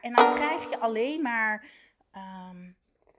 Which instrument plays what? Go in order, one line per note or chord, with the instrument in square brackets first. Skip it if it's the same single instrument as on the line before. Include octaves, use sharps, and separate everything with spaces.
[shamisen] B3 D4 A#4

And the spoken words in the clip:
En dan krijg je alleen maar. Um,